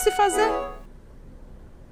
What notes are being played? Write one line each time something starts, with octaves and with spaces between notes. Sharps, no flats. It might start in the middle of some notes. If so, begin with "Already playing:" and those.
Already playing: F#5
B3 E4 G#4 B4
C#5